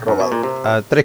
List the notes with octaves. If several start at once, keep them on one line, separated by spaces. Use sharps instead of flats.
F#2
B2
A#2
C3